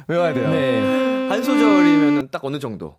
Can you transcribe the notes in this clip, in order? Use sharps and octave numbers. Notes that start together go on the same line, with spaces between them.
C4
D4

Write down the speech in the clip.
외워야 돼요. 네. 한 소절이면은 딱 어느 정도?